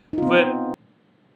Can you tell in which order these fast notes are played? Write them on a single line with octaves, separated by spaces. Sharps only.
D#4 F4 C4 B3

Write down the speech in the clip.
в,